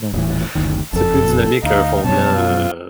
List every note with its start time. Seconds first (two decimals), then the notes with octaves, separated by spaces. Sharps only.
0.13 D#1 A2 E3
0.55 F#1 D2 D#3
0.93 F#1 F2 A4
1.63 D2 D#4 F5
2.04 F#2 B2 C#5 A5
2.36 F4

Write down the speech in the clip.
Donc, c'est plus dynamique qu'un fond blanc